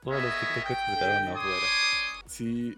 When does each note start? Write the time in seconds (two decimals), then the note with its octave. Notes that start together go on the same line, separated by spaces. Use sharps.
0.10 B3 G#4 A#4 C#5 D#5 E5
0.65 G5
1.36 D4 C#5 G#5 C6 D6 D#6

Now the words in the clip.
Todos los TikTokers que se quedaron Sí. afuera. Sí.